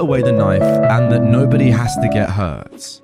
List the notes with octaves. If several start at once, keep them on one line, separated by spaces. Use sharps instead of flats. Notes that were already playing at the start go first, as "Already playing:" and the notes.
Already playing: D3
B4
A3 E4
C#5
D3 D5
A3 E4 E5
B2 E5
D5
G#3 B3 E4
B2
G#3 B3 E4
D3
F#5
G#3 C#4 E4 E5
D5